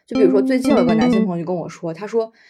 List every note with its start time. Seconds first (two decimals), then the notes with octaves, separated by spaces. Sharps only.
0.15 C4
0.65 C4
0.70 A3
0.77 B3
0.89 A3
1.01 B3
1.13 A3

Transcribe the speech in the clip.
就比如说，最近有一个男性朋友就跟我说，他说